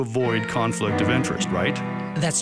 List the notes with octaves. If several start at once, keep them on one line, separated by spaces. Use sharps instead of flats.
F3 A3 A#4
F#2 B2 D#3 F3 B3 D4
B2 E3 G3